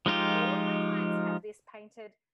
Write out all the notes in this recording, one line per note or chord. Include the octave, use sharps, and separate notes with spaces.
F3 G#3 D#4 F4 G4